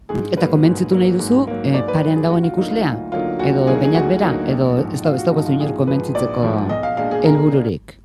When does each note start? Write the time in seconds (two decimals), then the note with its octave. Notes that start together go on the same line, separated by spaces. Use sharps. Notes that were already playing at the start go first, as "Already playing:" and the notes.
0.09 G#2 G#4
0.37 F#3 A#3 B4
0.65 G#2
0.92 F#3 A#3
1.19 G#2
1.47 F#3 A#3
1.74 G#2 D5
1.88 B4
2.02 F#3 A#3 B4
2.16 G#4
2.29 D2 F#4
2.43 F4
2.57 D3 F#3 A#3 D#4
2.71 F4
2.84 D2 F4
3.12 D3 F#3 A#3 D#4 F4
3.39 D2 F#4
3.67 D3 F#3 A#3 D#4 G#4
3.83 G#4
3.94 D2 F#4
4.22 D3 F#3 A#3 D#4
4.50 A#1
4.77 G#2 F3
5.04 A#1 F4
5.18 F#4
5.32 G#2 F3 D#4
5.46 F4
5.60 A#1 G#4
5.87 G#2 F3 B4
6.15 A#1 D5
6.43 G#2 F3
6.69 B1 D#5
6.83 F5
6.97 A#2 G#3 D4 F5
7.11 G#4
7.25 B1 A#4
7.53 G#3 D4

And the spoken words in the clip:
Eta konbentzitu nahi duzu, e, parean dagoen ikuslea? Edo bainat bera? Edo ez, da, ez daukazu inor konbentzitzeko helbururik?